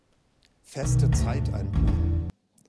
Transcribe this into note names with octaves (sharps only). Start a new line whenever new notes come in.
B1 D#3
D2 G#2
A1 D#2
E2 D3